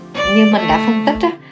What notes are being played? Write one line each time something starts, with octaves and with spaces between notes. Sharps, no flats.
D5
A3